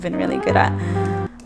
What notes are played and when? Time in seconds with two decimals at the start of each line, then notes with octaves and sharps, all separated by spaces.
0.13 D#4
0.22 F4
0.32 G4
0.40 G#4
0.49 G2 B4
0.81 F3
0.95 G4
1.10 F3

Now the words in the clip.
been really good at.